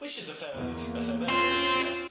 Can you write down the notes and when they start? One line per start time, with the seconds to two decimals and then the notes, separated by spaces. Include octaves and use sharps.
0.53 E2 A#3
1.28 C4 C#4 F4 C5